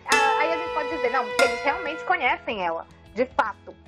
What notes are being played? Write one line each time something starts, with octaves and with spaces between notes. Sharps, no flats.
A4 B4
F5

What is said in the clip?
Ah, aí a gente pode dizer, não, porque eles realmente conhecem ela, de fato.